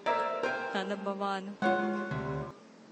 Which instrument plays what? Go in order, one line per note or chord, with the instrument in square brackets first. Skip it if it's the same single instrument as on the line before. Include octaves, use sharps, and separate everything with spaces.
[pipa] A#3 E5 [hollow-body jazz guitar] A#4 C5 D5
[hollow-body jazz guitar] A#4 G5 G#5 [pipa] C5
[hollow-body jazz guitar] G#3 F4 [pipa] C#5 F#5
[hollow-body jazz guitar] D2 C3